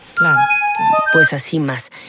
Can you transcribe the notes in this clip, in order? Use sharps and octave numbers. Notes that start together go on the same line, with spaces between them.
F6
G#5
D#7
G#5
A5
D#5
G6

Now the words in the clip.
Claro, claro. pues así más.